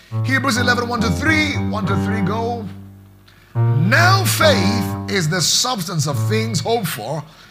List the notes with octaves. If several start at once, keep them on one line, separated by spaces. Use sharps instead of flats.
A2
G2
F2
G2
G2
G2
A#2
A2
G2
A2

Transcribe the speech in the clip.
Hebrews 11, 1 to 3. 1 to 3 go. Now faith is the substance of things hoped for,